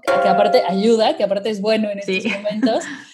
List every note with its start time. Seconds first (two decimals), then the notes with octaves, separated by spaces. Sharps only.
0.07 C3 C#5 F5